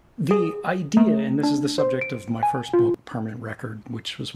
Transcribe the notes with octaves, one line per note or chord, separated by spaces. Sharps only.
G#4
A3
D4
C5
D7
G#5
F4